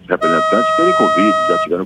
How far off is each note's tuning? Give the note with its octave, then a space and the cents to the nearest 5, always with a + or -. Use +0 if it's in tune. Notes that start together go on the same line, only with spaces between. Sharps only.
D#5 +35